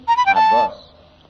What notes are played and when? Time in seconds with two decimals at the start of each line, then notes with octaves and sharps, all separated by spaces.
0.08 A#5
0.17 B5
0.26 G5
0.35 A5